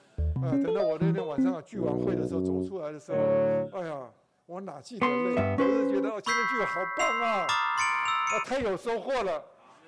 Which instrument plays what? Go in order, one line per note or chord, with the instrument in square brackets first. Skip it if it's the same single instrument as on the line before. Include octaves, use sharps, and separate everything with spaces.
[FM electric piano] D#2
C3
C#4
A4
D#5
E3
A#4
C4
[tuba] B1
F#2
[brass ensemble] A2 D3 F#3 C#5
[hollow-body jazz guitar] B3 C6
G2 B3 E5
C#4 B4 C5
[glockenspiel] B5 C#6 E6 G6 B6 C7
C6 E6 C7 F7
A#5 B5 D6 D#6 F6 A6
C6 A6 C#7 D7 F#7
E6 F7
C#7 D#7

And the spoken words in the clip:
呃，等到我那天晚上啊聚完会的时候走出来的时候，哎呀，我哪记得累？我就觉得哦，今天聚会好棒啊，啊，太有收获了。